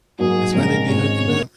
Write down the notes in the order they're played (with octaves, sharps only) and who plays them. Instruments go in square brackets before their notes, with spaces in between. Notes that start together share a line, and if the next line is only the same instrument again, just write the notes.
[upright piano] G#2 F#3 A#3 [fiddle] G#4
[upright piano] A#1 G#2 G#3 C#4 [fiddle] A#4
[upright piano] G#1 G#2 G#3 C#4 [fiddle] C#5
[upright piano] C#3 A#3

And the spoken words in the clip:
that's why they be hooking up.